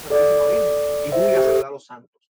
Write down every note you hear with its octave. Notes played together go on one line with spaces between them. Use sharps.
A4 D5
C5 E5
G4
A4